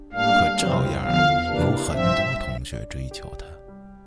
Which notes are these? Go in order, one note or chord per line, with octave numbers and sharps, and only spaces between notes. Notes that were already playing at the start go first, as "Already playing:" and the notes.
A2 G3 A#3 D4 F5
F2 C3 E3 G3 C4
E2 D3 F3 F5
C3 E3 A#3 D4
G2 F3 C4 E5